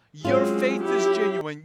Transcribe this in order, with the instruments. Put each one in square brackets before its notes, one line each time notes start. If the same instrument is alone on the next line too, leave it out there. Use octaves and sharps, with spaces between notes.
[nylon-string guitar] F#3 C#4 F4 [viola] G#3 C4
[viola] E4 G4